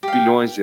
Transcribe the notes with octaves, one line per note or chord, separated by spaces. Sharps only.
G4 F5 G5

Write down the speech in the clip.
bilhões de